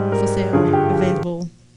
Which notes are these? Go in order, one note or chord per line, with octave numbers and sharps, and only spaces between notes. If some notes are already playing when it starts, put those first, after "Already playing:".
Already playing: G#2 G3
A#4
G2 D3 F3 G#4
G4
G4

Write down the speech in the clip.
for sale, available,